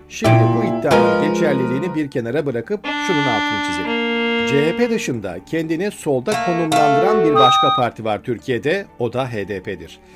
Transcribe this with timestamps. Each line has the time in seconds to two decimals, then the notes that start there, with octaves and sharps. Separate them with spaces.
0.24 A#2 E4 G4
0.91 F3 G#3 F4 A#4 B4
2.85 D4
3.87 A#3
6.32 A3 A#3
6.72 A3 A4 F5
7.04 F#4
7.35 G5 D#6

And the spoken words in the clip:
Şimdi bu iddianın geçerliliğini bir kenara bırakıp şunun altını çizelim. CHP dışında kendini solda konumlandıran bir başka parti var Türkiye'de, o da HDP'dir.